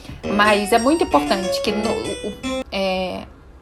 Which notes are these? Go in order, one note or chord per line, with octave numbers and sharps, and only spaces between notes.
D#2
F#4
A#5
D3
F4
C#5
C#2
A4
B4
C4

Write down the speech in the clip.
mas é muito importante que no, o, é,